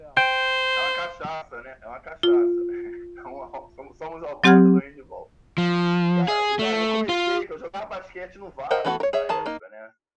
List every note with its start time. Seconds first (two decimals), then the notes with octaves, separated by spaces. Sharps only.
0.17 C5 G5
2.23 F4
4.44 F#3 C4 G4 F#5 F6 G#6
5.58 F3
6.28 G#4
6.59 A3
7.09 F4
8.71 A#4 C5 D#5 F#5 G5
8.85 E3 A3 B3 F#4 A4
9.00 A#4 C#5
9.13 G#4 C#5 E5
9.29 D#3 G#4 A5
9.46 A#3 D#4